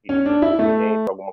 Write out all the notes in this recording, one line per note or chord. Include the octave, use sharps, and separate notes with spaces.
C#4
D4
E4
A3